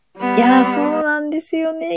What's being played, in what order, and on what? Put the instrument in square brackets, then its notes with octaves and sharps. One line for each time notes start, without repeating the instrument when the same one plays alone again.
[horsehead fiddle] G3 B3